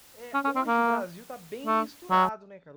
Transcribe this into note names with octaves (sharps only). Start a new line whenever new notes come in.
C#4
C#4
C4
A#3
A3
F#3